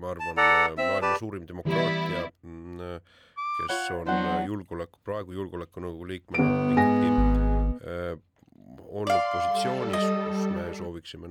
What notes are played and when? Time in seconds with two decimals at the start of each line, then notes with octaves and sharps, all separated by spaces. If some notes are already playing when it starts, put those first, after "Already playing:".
0.20 A5
0.37 A4 D5 F#5 A#5
0.78 C4 E5 E6
1.02 G4 B4 D5 A5
1.65 E3 G3 B3 E4 D5
3.38 D6
3.69 F4 C#5 F#5 B5
4.06 F#3 B3 D4 C5 F#5
6.34 G1 B3 D7
6.76 G#2 G#5 A#6
7.17 G#1
9.07 D5 F5 C6
9.44 G3 A4
9.93 D#5